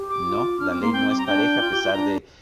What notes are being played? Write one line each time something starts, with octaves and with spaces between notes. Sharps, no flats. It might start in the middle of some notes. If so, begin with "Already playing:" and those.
Already playing: G4
D6
F4
D4 F6
C4 D6
A#3 C6
C4 G5
D6
A#5
D4 G5
F4
G4
F4
D4 A#5